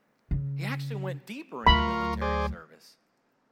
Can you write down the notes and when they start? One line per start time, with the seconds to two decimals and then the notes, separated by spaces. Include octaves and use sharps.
0.31 C#3
1.67 D2 F#3 F4 A#4 B5 C#6
2.21 G#4 C5 D5